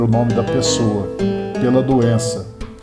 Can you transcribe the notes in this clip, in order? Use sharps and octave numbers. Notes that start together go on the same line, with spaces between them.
G#3
G3
E3
D#3
G3
G#3
E3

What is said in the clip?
o nome da pessoa, pela doença.